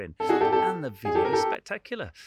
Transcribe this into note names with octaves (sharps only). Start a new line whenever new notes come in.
A4
F#4 G#4
G4 A4
G4 A4
G#4
G4 A4
A#4
G4 A4